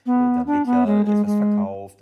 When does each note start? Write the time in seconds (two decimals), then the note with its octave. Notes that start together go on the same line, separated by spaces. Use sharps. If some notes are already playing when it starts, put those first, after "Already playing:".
0.06 B3
0.47 D4
0.66 B3
0.86 G#3
1.06 G#3
1.26 G#3